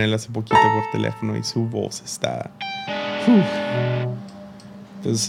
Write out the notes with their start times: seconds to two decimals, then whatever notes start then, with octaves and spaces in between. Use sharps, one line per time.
0.51 A4 A5 A#5
2.61 G5
2.89 G#3 B3 D4
3.71 B2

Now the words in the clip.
él hace poquito por teléfono y su voz está... Entonces